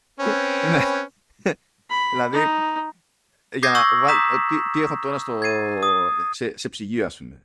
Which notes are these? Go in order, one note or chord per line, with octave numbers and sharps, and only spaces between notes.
C4 C#4 B4
B5
D#4
D6 D#6 G6 G#6 A#6 C7
C#6 E6 G6 A#6 F#7
A#5 D#6 G6 B6 E7
G#6 A6 C7 D#7
D#6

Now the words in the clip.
ναι. Δηλαδή για να βάλω, τι, τι έχω τώρα στο, σε, σε ψυγείο ας πούμε.